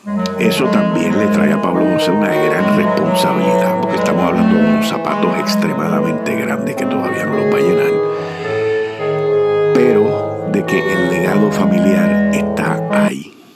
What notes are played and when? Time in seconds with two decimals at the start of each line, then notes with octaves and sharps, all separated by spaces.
0.06 F#2 G#3
0.17 F#3
0.34 D#3 F#3
0.57 A3
0.62 D#3 G#3
0.90 G#2 F#3
0.99 G#3
1.08 F#3
1.18 F#2 G#3
1.46 E3
1.74 D#3 D#4
2.02 D#3
2.29 A2 F#4
2.57 A2 G#3
2.85 E3 F#3
3.02 F#3
3.13 A2
3.41 E3
3.69 A2
3.87 F#3
3.97 E2 G#3
4.15 C4
4.25 E2
4.34 A3
4.53 G#2
4.81 E3
5.09 E3 G#3
5.27 F#3
5.36 E3
5.46 G#3
5.64 A2 F#3
5.83 G#3
5.92 E3
6.02 G#3
6.20 A2 A3
6.48 A2
6.76 G#2 C4
7.04 D#3 F#4
7.31 A2 G#4
7.59 E3
7.88 D#3
8.15 F#2
8.39 G#4
8.43 A2 A4
8.72 A2
8.99 D#3 G#4
9.27 G#2
9.55 D#3
9.83 G#2
10.10 A2
10.39 E3
10.66 E2 F#4
10.95 C#3
11.23 D#3 G#3
11.50 E2 G#3
11.78 E2
12.06 E2
12.34 A2
12.62 E3
12.90 E3 G#3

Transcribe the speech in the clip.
eso también le trae a Pablo José una gran responsabilidad, porque estamos hablando de unos zapatos extremadamente grandes que todavía no los va a llenar, pero de que el legado familiar está ahí.